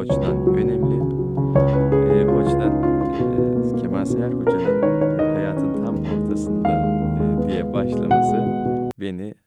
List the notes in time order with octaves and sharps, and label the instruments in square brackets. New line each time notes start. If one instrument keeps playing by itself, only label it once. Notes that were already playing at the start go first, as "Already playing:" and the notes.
Already playing: [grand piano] B2
C#2 C#5
F#3
F#3
F#3
C#3
C#3
F#3
C#3
C#2 C#5
C#4 B4
C#4 G#4
G#3 G#4
C#4 F4
C#2 F4
C#4 D#4
C#4 F4
C#4 F4
B2
B2
A#3
A#3
C#4
B2
C#4
C#4 A#4
G#3 B4
D#3 C#5
D#3 C#5
D#3 D#5
D#3
C#4
G#3
D#2
G#3
D#3
G#3
D#2 F5
G#3
D#2
G#3
B3
G#3
B2
G#3
B2 F#5
G#3
B2
B2